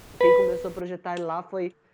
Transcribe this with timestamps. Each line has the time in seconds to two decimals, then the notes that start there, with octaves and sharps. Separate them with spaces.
0.21 B4